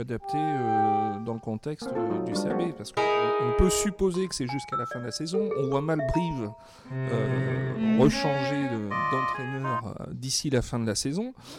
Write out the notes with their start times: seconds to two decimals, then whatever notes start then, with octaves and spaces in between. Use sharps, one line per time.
0.23 G4 G5
1.82 A#3 C4
1.95 F4 A4
2.10 F#3 D#4
2.32 G3 D4
2.50 G#3 A#3 C4 F#4
2.97 D#4 E4 G#4 A#4
4.14 C6
4.49 G#5
4.72 E6
4.91 D5
5.34 A4
5.51 G#4
5.72 C#6
5.99 E5
6.14 A#5
6.89 C3
7.78 A3
8.13 C#4
8.91 F4 D5 D#5
9.34 G#4
9.64 D#4 F4